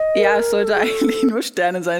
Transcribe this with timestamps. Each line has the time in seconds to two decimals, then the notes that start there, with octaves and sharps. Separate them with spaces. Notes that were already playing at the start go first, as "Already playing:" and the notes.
Already playing: D#5
0.15 A#4
0.64 A4
0.74 G#4
0.82 A4